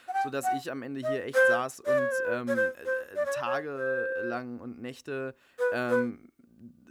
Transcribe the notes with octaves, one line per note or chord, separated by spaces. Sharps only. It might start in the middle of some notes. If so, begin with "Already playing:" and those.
F#5
G5
F#5
D#5
C5
D5
C#5
C5
B4
C#5
C5
C5
D5
C#5
D5
C#5
C5
B4
B4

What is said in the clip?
sodass ich am Ende hier echt saß und ähm, äh, Tage lang und Nächte ähm,